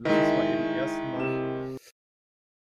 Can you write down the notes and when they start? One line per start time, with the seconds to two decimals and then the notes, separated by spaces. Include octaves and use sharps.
0.05 D#3 G#3 E4 D#5 E5
1.16 C3 E7